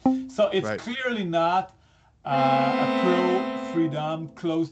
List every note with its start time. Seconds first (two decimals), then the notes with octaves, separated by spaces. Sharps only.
0.06 C4
2.29 A3 B3 C4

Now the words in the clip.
So it's right. clearly not uh, a pro freedom, close